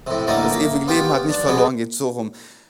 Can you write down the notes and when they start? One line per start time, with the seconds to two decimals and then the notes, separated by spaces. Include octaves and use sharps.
0.07 A2 C3
0.27 A2 D3 A3 A#3 D#4
0.52 A#3
0.88 B3 F4 G4
1.29 D4
1.47 B2 G#3 B3